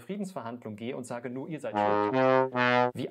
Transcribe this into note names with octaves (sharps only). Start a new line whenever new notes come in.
G#2
C3
B2